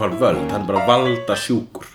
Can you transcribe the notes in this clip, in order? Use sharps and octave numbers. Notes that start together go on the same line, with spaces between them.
E4
D#2 A#3 C#4
G#5
D5 E5 F5 A#5
C#5 B6 F#7
G6 A6 E7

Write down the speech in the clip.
var völd. Hann er bara valda sjúkur